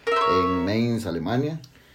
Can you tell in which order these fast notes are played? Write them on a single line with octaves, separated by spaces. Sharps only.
A#4 E5 C5 C#5